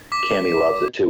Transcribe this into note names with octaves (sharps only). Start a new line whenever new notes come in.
D6 B6